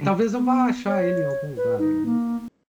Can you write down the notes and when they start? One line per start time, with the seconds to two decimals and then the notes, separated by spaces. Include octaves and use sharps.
0.36 B3
0.88 C#5
1.57 B4
1.78 D#4
2.06 A#3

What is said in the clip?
Talvez eu vá achar ele em algum lugar aí, né?